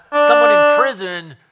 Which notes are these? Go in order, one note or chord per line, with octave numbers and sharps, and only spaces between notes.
D4